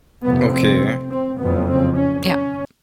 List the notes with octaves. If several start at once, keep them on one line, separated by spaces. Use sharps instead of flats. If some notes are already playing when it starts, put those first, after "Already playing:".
F1 F2 C3 B3
C4
C4
F#1 F2 C#3 B3
C4
C#4
C#4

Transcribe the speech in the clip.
Okay. Ja.